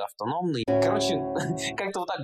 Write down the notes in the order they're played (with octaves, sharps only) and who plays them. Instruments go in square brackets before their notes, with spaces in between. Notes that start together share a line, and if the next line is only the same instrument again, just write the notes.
[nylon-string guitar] D2 A2 C#4 F#4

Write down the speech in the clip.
автономный. Короче, как-то вот так